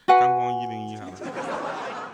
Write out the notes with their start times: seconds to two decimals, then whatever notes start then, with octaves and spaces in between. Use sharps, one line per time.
0.08 F#4 B4 F#5 G#5